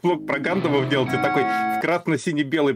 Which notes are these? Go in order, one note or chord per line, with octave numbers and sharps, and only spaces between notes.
G#1
F#2 C3
G#1 C#4 F#5
A2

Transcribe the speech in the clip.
блок про Гандамов делать и такой в красно-сине-белой